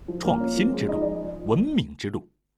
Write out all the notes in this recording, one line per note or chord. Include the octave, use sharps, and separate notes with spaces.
F3
A#3
C#4
F3
G#3
D#4 D#5
D5
F3